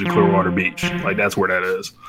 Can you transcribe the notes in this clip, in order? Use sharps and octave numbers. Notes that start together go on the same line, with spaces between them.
F3
F3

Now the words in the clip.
to Clearwater Beach. Like that's where that is.